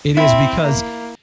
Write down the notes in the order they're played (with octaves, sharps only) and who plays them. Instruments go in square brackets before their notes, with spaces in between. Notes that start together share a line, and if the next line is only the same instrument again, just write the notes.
[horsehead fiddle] C4 [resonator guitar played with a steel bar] E4
[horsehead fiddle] A#3